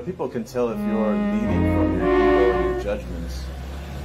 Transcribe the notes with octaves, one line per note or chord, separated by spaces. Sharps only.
G#3
F2 D#4
D4 F4 F#4